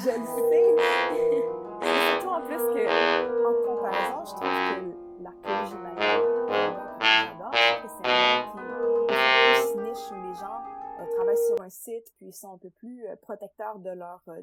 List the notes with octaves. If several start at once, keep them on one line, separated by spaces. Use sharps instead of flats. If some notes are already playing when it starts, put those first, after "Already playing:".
Already playing: B3
E3
E3
D#3
D#3
E3
F2 F3
E3
D#3
E3
F3
F#3
G#3
E2 B3
C4
D4
C4
B3
A#3
A#3
E2 A#3
B3
B3
A#3
A#3
A3
G#3
G3
F2 F#3
G#3
G3
F#3
F#2 F3
G2 F3
F#3
G#2 G#3
A#3
A3
B3
C4
G#2 D4
D4
D#4
E4
A2
A#2 E4
E4
D#4
B2 A3
A3
G#3
B3
A#3
G#3
G#3
C3 A3
A#3
C#4
G4
G#4
G#4
G4
G#4
A4
A#4
A#4
A#4